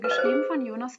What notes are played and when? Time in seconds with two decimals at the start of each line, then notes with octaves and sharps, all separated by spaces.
0.04 B4
0.11 D#5
0.18 C5
0.25 G#4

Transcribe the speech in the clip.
geschrieben von Jonas